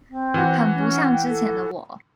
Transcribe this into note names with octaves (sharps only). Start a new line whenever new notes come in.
C4
E3 F#4
C#4
G5
A4